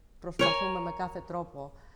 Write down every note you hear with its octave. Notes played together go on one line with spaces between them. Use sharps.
A#4 C#5 G#5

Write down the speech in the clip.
προσπαθούμε με κάθε τρόπο